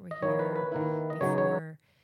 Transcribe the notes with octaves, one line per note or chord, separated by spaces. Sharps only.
D#5
D#3 A#3 E4 C#5
B4
B4
D#3 A#3 E4
D#5
C#3 F#3 B3 D#4 C#5
C#5